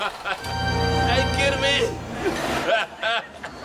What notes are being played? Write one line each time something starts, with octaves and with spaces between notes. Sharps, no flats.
A#1 E2 C4 A#4 G5 G6